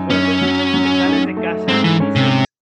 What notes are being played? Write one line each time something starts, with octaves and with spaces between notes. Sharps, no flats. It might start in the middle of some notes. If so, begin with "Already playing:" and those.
Already playing: F#2 D#4
F#2 C#4
F#3
F#3
D#4
A3
G#2 C4
E3
C#4
C3